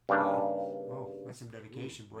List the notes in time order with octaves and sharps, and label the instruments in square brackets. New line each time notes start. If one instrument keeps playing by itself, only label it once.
[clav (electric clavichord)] G2 C#3 G3 A#3 D4 D#4